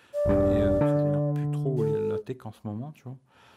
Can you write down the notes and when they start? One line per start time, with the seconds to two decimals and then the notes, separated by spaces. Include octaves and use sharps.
0.14 D5
0.26 E1 G2
0.81 D3
1.77 A4